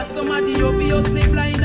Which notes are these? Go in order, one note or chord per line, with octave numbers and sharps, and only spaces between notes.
G4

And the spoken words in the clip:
Some of the obviously blind